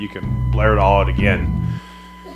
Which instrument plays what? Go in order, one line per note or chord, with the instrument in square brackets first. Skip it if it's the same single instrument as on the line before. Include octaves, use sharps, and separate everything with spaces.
[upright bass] B1
E2 A#2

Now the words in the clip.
you can blare it all out again.